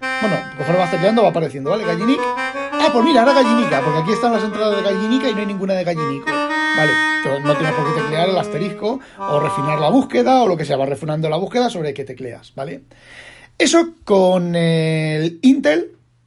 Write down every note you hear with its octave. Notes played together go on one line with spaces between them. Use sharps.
C4
C4
A#3
A3
A#3
B3
C4
C#4
D4
E4
E4
D4
C#4
C4
B3
A#3
A3
G#3
A3
A3
A#3
D#4
D4
D#4
D4
C#4
C4
B3
A#3
A3
G#3
G3